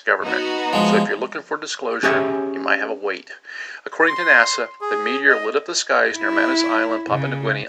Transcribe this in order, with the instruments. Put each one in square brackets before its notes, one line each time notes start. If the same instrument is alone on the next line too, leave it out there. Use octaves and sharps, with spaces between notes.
[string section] B3 D#4 F#4
[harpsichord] F3 G#3
[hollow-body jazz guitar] C#4 G4 G#4 C#5 D#5 E5
[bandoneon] C6
G#4
D#5
[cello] E4
C#3